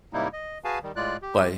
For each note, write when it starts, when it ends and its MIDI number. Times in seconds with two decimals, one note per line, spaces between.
0.13 0.28 44
0.13 0.28 48
0.13 0.28 55
0.13 0.28 58
0.13 0.28 63
0.13 0.28 64
0.33 0.58 75
0.64 0.79 66
0.64 0.79 68
0.64 0.79 71
0.64 0.79 77
0.64 0.79 80
0.64 0.79 81
0.83 0.92 51
0.83 0.92 55
0.96 1.17 45
0.96 1.17 56
0.96 1.17 65
0.96 1.17 74
0.96 1.17 90
1.22 1.48 67